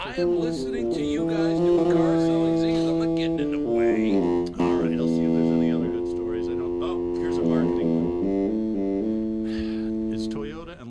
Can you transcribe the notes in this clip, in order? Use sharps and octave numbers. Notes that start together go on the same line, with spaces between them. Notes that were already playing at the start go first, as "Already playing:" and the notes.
F3
E3
C3
A#2
E3
D3
E3
E3
F3
E3
F3
E3
D3
A#2
A2
G2
F2
F2
E2
E2
F2
E2
F2
E2
F2
G2
A2
G2
A2